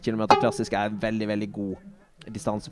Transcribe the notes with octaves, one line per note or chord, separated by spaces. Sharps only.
G4 G#4 G#5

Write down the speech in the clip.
km klassisk er en veldig veldig god distanse